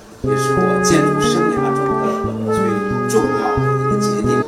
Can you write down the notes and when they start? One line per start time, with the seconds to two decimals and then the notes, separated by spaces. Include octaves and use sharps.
0.24 C3 G#4
0.57 F#3
0.90 D3
1.24 A#3
1.57 C#3 G4
1.90 A3
2.24 A2
2.46 A4
2.57 G3
2.69 G#4
2.91 B2
3.24 C4
3.57 C3
3.91 G#3
4.24 B2 G#4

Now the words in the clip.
也是我建筑生涯中的最重要的一个节点。